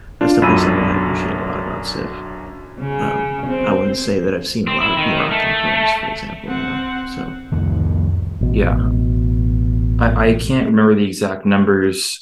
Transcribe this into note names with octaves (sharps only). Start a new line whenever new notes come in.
D4 F4
B1 F#2 D4 B5 E6 D#7
C#3
C4
C4
E4
D#3
A3
C4 F#5
C2 F2 D#3
A1 B2